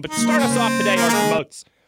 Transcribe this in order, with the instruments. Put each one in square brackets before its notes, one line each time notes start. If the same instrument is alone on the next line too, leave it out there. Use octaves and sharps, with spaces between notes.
[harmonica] D#4
[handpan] G3 A#3
[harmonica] C4
C#4
[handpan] C#3
[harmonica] C4
A#3
A#3
G#3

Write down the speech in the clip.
But to start us off today, Arthur Moats,